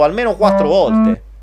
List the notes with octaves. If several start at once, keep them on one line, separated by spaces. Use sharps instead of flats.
G3
A3